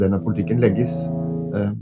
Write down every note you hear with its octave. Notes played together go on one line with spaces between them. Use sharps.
E2 A2 C#3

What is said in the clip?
delen av politikken legges eh,